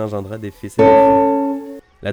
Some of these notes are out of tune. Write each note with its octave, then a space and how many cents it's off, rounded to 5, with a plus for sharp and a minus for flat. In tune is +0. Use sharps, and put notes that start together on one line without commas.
C#4 +0 A4 +20